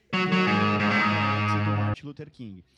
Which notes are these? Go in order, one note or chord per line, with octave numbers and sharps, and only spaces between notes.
F#3
F#3
G#2
G#2
A2
G#2